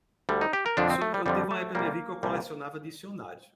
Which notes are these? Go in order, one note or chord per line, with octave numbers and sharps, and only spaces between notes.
D2 D3 G3
D#4
G4
A#4
F2 D3 F3 D4
C4
A3
G3
F2 D3 F3 G3
A3
C2 A#2 G3 A#3
C2 A#2 G3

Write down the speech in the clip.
Eu tive uma época na minha vida que eu colecionava dicionários.